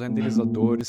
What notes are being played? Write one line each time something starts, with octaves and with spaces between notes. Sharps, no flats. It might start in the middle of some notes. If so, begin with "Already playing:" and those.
A2
A#2
A#2